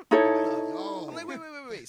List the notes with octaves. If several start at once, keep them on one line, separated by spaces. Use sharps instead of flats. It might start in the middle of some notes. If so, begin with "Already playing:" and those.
D#4 E4 A4 C#5